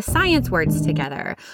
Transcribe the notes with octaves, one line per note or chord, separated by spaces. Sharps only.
E1 A#1 B2
D#3 G#3 D4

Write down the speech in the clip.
science words together,